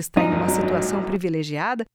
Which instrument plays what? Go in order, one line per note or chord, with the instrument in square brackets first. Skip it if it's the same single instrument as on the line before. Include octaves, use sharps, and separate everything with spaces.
[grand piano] F#2 [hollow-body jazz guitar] D#4
[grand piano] G1
F#3
F#2
A1
A2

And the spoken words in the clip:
está em uma situação privilegiada